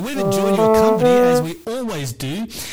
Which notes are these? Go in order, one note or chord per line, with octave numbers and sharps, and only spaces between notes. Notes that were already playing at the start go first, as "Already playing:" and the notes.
G3
A3
B3